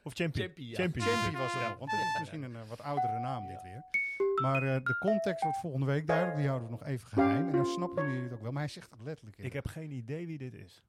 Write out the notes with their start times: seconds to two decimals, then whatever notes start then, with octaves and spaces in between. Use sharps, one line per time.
1.01 F4
1.35 F4
1.88 A5
2.97 F#5
3.94 C#7
4.20 G4
4.38 E6
4.55 D#7
4.86 F6
5.08 E5
5.42 G5
6.09 A4 C5 C#5 D#5 F5 G#5
7.17 C#4 G4 F5
7.54 F4
7.98 C#5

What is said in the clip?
Of, Champy. Champy, Champy het. was dat Ja. nog, want het Ja, is ja. misschien een wat oudere naam dit weer. Maar uh, de context wordt volgende week duidelijk. Die houden we nog even geheim. En dan snappen jullie het ook wel. Maar hij zegt het letterlijk. In. Ik heb geen idee wie dit is.